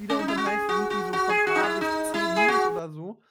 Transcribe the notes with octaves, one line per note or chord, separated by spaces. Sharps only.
C#4
D#4
E4
F#4
G#4
F#4
F#4
F#4
G#4
F#4
D#4
E4
D#4
E4
G#4
F#4